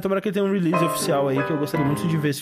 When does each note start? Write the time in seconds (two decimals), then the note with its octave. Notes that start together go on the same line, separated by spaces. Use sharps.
0.72 D3 C5 D#5 E5 C6 D#7
1.00 D3 G3
1.36 G3 B4 D5 D#6 G#6 D#7
1.73 D#2 E3 A#3 D4 B5 B6
1.86 G#2 C3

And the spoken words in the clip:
Tomara que ele tenha um release oficial aí, que eu gostaria muito de ver esse